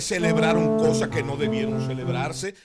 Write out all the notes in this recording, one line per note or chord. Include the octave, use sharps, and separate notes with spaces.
E3 A3
D3
C3
A#2
A#2 A3
C3
C3 F3